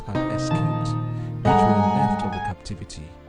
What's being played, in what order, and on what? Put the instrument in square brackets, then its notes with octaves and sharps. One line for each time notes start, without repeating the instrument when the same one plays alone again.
[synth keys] C3 [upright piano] D#4
[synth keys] A#2 D#3 F3 [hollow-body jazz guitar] A5
[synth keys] G#2 [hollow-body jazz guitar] G3 G#3 A4 [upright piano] D#5 F#5 A#5 [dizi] G#5
[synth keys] G#5